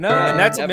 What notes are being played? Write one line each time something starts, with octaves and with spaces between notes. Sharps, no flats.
D3 E5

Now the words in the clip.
No, no and that's never.